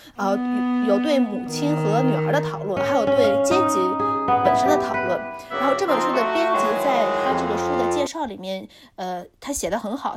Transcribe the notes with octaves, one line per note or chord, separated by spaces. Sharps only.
B3
D#3
C#4
C#4
F5
D#4
G#4
B3
E4
G4
B4
G2 C#3 F#3 A#3 B3 E5
F3 C4 D#4
A3 F#4
D#3 E3 F#3 G#3
F2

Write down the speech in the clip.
呃，有有对母亲和女儿的讨论，还有对阶级。本身的讨论，然后这本书的编辑在他这个书的介绍里面，呃，他写的很好。